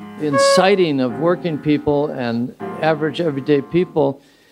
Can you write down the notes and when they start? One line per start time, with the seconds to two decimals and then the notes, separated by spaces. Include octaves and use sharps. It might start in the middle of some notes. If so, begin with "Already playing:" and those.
Already playing: G#2 F3 G#3
0.33 C#5
1.09 D#2 C#3 F3
2.60 G#2 F3 A#3 F4